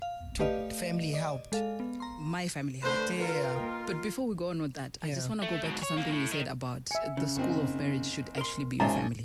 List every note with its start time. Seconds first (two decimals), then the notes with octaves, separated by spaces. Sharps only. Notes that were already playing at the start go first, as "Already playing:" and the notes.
0.02 F5
0.39 A3 G4 B4 D5 D#5 F5
1.13 D5 D#5
1.52 G#3 A4 F5
1.80 B3
2.00 A#5 C6
2.83 D3 A3 B4 C5
3.20 F4 A#4 B4
3.56 A#3 D#5 G5
5.42 A3
5.64 G#2 B2
5.83 C#5
5.97 F2 A#3
6.12 A2
6.32 D#3
6.91 E5 G#5 C#7
7.17 C#3
7.37 F#1 C4 D#4
8.38 A#4 C6
8.80 G#1 G#3 C#4 C5 E5 A5 A#5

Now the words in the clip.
took family helped My family helped. yeah But before we go on with that, I just want to go back to something you said about the school of marriage should actually be your family.